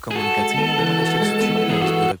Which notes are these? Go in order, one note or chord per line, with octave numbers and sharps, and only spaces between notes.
G#4
F#4 A4
G#3
B3
E3
F#4
G#3
B3
E3
G#4
F#4 A4